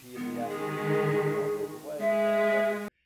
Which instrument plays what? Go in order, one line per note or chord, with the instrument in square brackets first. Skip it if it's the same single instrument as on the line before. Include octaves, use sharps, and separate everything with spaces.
[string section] D#3 G#3 [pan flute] B3
[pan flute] G#4
[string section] G#3 [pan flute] E5